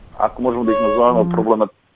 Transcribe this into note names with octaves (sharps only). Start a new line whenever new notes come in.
C#5
F3